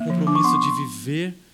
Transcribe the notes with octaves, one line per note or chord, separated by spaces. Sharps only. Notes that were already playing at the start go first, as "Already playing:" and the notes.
Already playing: A#3
F3
D4 D6
C#6
B3 C6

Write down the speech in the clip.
compromisso de viver